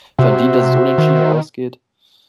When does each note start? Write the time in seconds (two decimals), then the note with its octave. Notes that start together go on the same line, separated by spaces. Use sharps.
0.19 C3 F#4 C5 E5
0.98 D#3